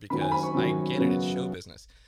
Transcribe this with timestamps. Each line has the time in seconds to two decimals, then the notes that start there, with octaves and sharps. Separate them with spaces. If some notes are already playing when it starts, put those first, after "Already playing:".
0.10 F#2 D#3 F#3 B5
0.21 G#5
0.32 B5
0.43 C#6
0.54 F#2 D#3 F#3
0.97 F#2 C#3 F#3 B3